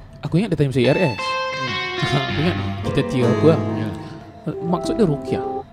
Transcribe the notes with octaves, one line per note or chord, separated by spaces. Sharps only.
A5
C5
C5
F#4
F4
G2
A#3 G4 B4 C5
G#2 B2 E3 F#3 G#3 A3
D#3
G4
E5
E4
C4
G4
G#4